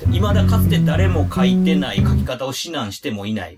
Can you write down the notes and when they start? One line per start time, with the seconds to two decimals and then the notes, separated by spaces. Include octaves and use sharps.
0.05 F2 A2 B3
0.28 F#1 F#2 B2
0.66 E3
0.94 F#1 F2
1.36 F#3
1.98 D#2 G#2 C3 G3